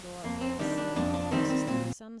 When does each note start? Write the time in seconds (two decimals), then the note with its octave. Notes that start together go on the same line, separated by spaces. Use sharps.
0.24 F2 A#3
0.41 C4
0.59 D#3 G3 D4
0.78 D4
0.96 F2 D4
1.14 D4
1.31 D#3 G3 C4
1.49 C4
1.67 A#2 C4